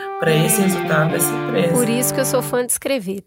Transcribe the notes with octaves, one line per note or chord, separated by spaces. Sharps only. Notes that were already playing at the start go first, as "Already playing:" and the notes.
Already playing: G4
A3
A3
F3
F3
F3
E3
D3 F4
G3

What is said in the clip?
para esse resultado dessa empresa. Por isso que eu sou fã de escrever.